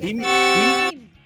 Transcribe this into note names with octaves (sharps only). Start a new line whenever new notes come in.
C4 G4 F#5 C#6 E6 A6